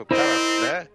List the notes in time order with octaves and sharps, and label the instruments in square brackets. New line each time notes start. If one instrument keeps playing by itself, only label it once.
[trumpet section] C4 [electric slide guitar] E4 A#4 D#5 [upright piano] C5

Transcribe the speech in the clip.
Cara, né?